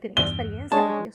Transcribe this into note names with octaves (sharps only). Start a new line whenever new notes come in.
E2 G2 G7
G#3 D4 C#5 G#5 A5